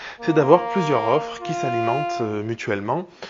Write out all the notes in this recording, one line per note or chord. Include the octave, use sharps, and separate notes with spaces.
A#3
F4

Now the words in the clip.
C'est d'avoir plusieurs qui s'alimentent euh, mutuellement